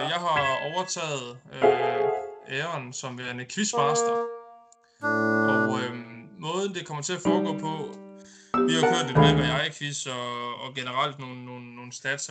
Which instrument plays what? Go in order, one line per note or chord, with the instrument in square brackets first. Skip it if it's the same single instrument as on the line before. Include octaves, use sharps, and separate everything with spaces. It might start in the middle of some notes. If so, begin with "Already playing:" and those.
[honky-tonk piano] G#6 B6 E7
F#4 G#4 A4 C5 E5 F5
[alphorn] A#3
[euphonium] A2 [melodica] D4
[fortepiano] G3 [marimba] D#4
[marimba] B3 G4 [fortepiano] E6
[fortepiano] A#4 F#5 A5
[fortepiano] D2 G#3 F5 [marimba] D#3 A4 B5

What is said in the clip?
jeg har overtaget øh, æren som værende quizmaster. Og øh, måden det kommer til at foregå på, vi har kørt et hvem er jeg quiz og, og generelt nogle, nogle, nogle stats